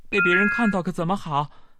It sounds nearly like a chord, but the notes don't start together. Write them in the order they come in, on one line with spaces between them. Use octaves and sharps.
D#7 F6 E7 C7 G#6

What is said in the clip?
被别人看到可怎么好？